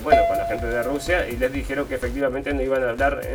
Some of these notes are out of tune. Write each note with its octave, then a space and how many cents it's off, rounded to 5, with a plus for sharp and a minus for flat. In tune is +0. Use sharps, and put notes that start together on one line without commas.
F5 -45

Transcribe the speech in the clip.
bueno, con la gente de Rusia y les dijeron que efectivamente no iban a hablar,